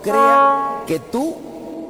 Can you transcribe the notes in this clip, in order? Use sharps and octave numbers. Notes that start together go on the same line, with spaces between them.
C#4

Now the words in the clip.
crea que tú